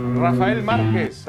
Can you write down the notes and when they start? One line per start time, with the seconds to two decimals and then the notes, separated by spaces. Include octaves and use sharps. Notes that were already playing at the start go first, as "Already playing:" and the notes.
Already playing: B2
0.71 A2